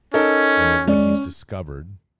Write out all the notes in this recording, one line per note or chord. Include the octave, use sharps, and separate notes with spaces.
C#4 D#4 A4 A#4
G#3 C#4 D5